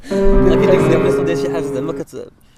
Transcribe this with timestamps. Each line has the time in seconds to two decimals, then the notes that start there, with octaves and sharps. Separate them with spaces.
0.11 G3
0.32 C3
0.54 F2
0.77 D#3
1.00 C#3